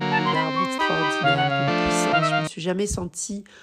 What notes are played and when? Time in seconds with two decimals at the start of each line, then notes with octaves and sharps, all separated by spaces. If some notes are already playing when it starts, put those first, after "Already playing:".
Already playing: F#3 A#3
0.11 A5
0.25 C6
0.33 C4 B5
0.56 C#6
0.78 D#4 G4 B5
1.01 B5
1.23 C#3 F5
1.37 F#5
1.50 F5
1.68 F3 A3 D4
2.12 D#3 F5
2.21 E5
2.30 F5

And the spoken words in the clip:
milieu d'arbres extraordinaires, d'une puissance. Je me suis jamais sentie